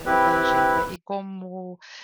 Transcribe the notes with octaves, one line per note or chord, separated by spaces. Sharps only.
C4 E4 G4 B4
B4
B4